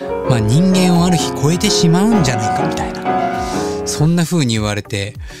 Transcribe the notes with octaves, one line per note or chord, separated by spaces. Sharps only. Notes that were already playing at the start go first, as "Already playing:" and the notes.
Already playing: C#2 C#3 F#3 C#5
A#4
F2 C3 F3 G#3 C5
C#5
F2 D#3 G#3 D#5
F#5
G#5
F#5
C#2 C3 F3
G#2 F3 G#3
C2 A#2 F#3 G#5
F#5
F#5
D#2 D#3 F#3 G#5
C2 A#2 F#3 F#5
F5
F#5
F#2 D#3 G#3